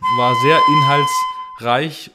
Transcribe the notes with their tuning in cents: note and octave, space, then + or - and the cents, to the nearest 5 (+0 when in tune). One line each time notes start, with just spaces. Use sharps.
C6 -40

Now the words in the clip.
War sehr inhaltsreich